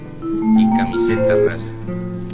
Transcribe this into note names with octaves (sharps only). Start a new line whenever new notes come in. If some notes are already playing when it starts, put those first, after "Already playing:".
E4
A3
G5
A#3
F4
C5
G#4